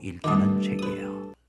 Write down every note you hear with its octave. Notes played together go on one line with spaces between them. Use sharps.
G2 D#3 G3 A3 A4 A5 D6
B4 D#6